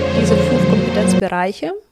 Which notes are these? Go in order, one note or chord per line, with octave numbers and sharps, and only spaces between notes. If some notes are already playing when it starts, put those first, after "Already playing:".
Already playing: F2 D3 F3 G#3 C5 C#5
C5
A#2 F#3 C5